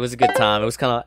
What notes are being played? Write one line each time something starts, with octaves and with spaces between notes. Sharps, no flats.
F#5
G4
C5